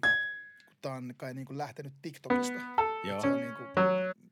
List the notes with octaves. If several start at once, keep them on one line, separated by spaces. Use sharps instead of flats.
G#6
B3
A4
C#4
F#3